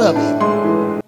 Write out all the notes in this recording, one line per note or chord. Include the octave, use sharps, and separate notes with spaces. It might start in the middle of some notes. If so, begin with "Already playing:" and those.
Already playing: A2 E3 D4
D4
G#3 C6
E3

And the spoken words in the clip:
of him.